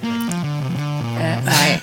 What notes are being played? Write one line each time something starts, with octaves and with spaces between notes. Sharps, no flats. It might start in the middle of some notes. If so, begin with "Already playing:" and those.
A#3
F3
D3
C3
F3
D3
A#2
A#2
C3
F3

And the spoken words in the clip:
Eh, nei,